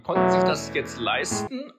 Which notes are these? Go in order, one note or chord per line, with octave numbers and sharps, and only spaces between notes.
E2 B2 F#3 A3 C#4 E4
A2 G#3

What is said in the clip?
konnten sich das jetzt leisten.